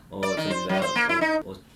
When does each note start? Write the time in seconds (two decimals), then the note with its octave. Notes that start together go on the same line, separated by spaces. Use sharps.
0.23 D5
0.37 D#3
0.50 C5
0.69 F#3
0.82 C5
0.96 A#3
1.09 E4
1.21 D#4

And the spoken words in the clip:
Og liksom være og, og